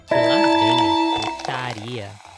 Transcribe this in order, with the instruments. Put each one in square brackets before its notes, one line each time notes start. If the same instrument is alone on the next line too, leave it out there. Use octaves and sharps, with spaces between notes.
[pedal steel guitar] E4 [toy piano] D5 E5 [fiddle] A5 [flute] A#5